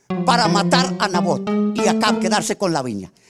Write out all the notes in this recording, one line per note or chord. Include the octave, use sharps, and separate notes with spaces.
F#3
F3
E3
F3
F3
F#3
G3
G#3
A3
A#3
A3